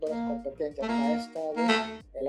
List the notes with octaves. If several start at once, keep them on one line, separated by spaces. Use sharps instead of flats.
A#3
A3
A#3
A#3
A3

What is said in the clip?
de las competencias que ha estado el